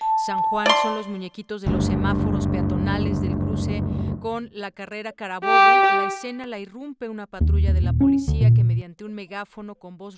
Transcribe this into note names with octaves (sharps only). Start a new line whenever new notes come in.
A5
D5 C6
F#1 D2 G2
G4
D#2
D#2
D#1
C#4
D2
A#2